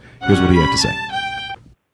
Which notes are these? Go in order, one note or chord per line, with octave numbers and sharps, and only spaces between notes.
G3 C#4 F#5
B5
A5
G5